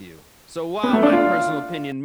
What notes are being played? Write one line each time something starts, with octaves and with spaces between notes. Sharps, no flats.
B3
A3
D4
F4